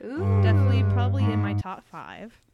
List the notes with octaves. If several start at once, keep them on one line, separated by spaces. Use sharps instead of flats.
G2
G#2